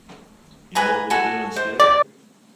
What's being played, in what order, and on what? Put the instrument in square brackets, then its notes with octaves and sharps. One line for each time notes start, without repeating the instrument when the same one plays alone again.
[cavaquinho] B4 G#5 A#5
F#4 A4 G#5
C5
[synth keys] D5 [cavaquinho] D6